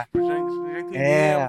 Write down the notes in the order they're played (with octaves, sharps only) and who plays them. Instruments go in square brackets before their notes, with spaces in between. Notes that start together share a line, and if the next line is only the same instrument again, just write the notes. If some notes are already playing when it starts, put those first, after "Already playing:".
[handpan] F4